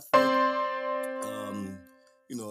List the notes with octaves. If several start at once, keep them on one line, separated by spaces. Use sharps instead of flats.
C4 D5 C6 G6